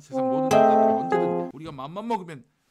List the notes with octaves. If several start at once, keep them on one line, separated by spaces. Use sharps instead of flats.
C4
A3 C4 G#4 D#5 E5
F3 G#4